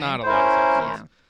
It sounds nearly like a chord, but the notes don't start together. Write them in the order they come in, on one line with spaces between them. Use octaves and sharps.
C5 E4 A#4 C#4